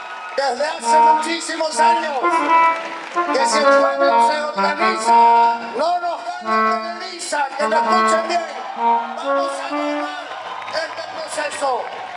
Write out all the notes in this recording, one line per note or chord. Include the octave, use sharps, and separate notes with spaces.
A#3
A#3
F4
E4
D4
E4
F4
D4
A#3
A3
C#4
C#4
A#3
G3
A3
A#3
A3
A3
A#3
A3
A#3
C#4
D4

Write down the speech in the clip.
desde hace muchísimos años que si el pueblo se organiza, no nos gana Televisa, que lo escuchen bien. Vamos a ganar este proceso.